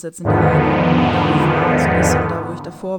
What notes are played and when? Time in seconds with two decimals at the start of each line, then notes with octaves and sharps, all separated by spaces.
0.24 E2 G#2 D3 D#3 F3 B3